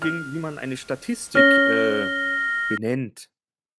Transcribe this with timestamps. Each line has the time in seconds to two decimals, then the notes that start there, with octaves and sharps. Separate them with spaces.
0.02 F6
1.35 C#4 F6 A#6 G7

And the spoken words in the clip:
ging, wie man eine Statistik äh, benennt.